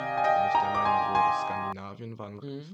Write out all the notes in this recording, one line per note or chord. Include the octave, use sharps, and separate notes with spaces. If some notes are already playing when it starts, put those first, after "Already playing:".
Already playing: C3 D#3 D5 D#5 F5 G5 G#5
G#5
D#5 G5
G5 A#5
D6
G#5 C6
G#5 C6